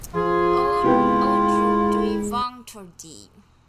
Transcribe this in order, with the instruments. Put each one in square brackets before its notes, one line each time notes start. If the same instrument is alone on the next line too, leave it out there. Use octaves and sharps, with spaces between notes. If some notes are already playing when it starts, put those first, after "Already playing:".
[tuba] F3 [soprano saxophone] F4 [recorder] G#4
[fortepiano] C3 B3 G4 [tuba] G#3 [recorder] E4